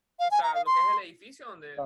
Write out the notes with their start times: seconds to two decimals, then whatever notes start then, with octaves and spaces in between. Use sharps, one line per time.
0.20 F5
0.31 G#5
0.43 A#5
0.55 F5
0.66 C6